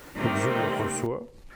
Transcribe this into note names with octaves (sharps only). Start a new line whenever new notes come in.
C3 D#3 G3 A3 A#3 C4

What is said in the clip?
Donc, je le reçois